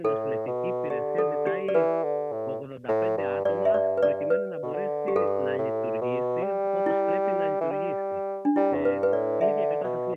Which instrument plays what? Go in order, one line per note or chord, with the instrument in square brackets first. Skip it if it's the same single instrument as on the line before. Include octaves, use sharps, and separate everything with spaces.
[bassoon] A2 [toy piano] A4
[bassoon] B2
[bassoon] D3 [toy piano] G4
[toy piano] A4
G4
D5
[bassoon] E3 [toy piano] B4
[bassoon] D3
A2
A2
G2
[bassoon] G2 [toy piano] D5
[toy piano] E5
[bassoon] G2 [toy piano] D5
[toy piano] B4
[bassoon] G2 [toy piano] D5
[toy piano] B4
[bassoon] B2
D3
[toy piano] G4
[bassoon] G2 [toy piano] A4
[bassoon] A2
B2
G3
[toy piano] E4
[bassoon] E3
G3
[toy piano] D4
[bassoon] G3 [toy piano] E4
[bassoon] E2
[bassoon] G2 [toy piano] B4
[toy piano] B4
[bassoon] A2 [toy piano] D5
[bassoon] D3 [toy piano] E5
[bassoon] B2